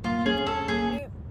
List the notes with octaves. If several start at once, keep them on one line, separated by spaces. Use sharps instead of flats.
A#3 F4
C#4 G#4
C#4 A4
A#3 G#4